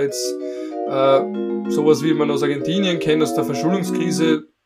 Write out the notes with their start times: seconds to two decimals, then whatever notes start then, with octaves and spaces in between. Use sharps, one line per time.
0.09 F#4 B4 D#5
0.25 D4
0.40 F#4 B4 D#5
0.56 D#4
0.71 F#4 A#4 D5 F5
0.87 D#4
1.02 F#4 A#4 D5 F5
1.18 G#3
1.34 C4 F4 A#4
1.50 G#3
1.65 C4 F4 A#4
1.81 A#3
1.96 C#4 F4
2.12 A#3
2.28 C#4 F4
2.44 D#4
2.59 G4 A#4 C#5 E5
2.75 D#4
2.91 G4 A#4 C#5 E5
3.06 B3
3.22 E4 A4 C#5 F5
3.37 B3
3.54 E4 A4 C#5 F5
3.69 F#3
3.85 B3 D#4 F#4
4.00 F#3
4.16 B3 D#4 F#4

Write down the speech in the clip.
jetzt äh, sowas wie man aus Argentinien kennt, aus der Verschuldungskrise